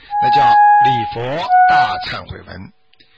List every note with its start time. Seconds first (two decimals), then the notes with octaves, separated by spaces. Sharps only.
0.11 G#5
1.49 F#5